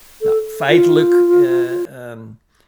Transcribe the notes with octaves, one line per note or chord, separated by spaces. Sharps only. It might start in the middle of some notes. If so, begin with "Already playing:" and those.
A4
F4